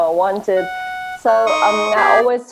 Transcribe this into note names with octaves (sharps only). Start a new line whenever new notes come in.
F#5
C#5 F#6
D#4 D#5 C6 C#6 D#6
B3 G4 G#4 D5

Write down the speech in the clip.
I wanted. So um, I always